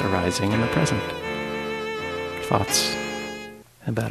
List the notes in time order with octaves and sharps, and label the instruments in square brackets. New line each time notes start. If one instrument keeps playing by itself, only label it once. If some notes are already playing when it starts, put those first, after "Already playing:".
Already playing: [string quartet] D2 C3 E3 B4
E2 D3 F3 B4
D2 D3 F3 A4
F2 D3 F3
D2 D3 F3 G#4